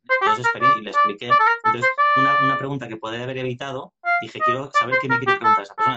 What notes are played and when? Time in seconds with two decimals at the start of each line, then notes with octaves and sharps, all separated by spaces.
0.10 C5
0.22 G4
0.27 A4
0.45 A#4
0.62 D5
0.95 D5
1.31 D5
1.40 A4
1.47 A#4
1.65 A4
1.83 C5
1.99 D5
4.06 F5
4.41 D#5
4.76 D5
4.92 C5
5.10 A#4
5.27 G4
5.44 A4
5.79 A4